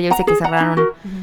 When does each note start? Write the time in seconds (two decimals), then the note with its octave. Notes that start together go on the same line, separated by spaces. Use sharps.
0.10 F#5 A#5
0.27 G#4
0.44 F#5 A#5
0.60 D#4
0.77 F#4 A#4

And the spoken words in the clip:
ya viste que cerraron